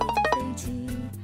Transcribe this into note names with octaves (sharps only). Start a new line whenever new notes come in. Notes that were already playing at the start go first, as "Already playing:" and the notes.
B5
A#5
G#5
D#5
B5